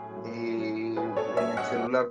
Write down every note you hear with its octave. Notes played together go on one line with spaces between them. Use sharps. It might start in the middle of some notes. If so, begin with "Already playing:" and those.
Already playing: A2 F#3 C#4 G#4
A2
F#3 C#4
A2 G#4 B4
A4 C#5
F#3 C#4 C#5 E5
D#5 F#5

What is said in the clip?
eh, en el celular,